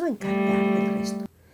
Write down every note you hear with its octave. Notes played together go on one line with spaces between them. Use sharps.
G3 A3